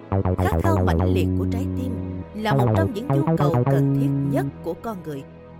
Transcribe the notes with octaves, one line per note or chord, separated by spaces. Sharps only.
G2
F#2
F#2
E2
G2
F#2
E2
F#2
C#3
B2
A2
G2
C#3
E3
D3
B2
C#3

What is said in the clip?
Khát khao mãnh liệt của trái tim là một trong những nhu cầu cần thiết nhất của con người.